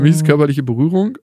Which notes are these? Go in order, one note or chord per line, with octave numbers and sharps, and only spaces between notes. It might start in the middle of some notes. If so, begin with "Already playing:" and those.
Already playing: D#3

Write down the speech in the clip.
mich ist körperliche Berührung